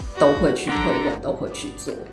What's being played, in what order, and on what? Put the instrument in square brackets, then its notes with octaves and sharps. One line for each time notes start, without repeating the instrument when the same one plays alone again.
[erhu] F#4
[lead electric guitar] D3 [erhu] A#5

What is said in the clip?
都会去推广，都会去做。